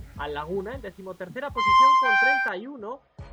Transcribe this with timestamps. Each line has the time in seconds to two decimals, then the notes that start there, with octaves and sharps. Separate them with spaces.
1.58 C6
2.04 G5